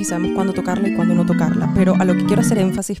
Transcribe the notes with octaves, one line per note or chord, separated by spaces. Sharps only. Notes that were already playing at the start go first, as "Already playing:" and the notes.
Already playing: D#4
A#3
G4
A#3
C#4
A3
E4
A3
F3
B3
G#3
D3
F#3
D4
B3
D#3
A#3
F#4